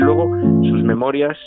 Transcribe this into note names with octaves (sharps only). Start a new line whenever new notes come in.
G2 F4
E3 A3 C#4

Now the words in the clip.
luego sus memorias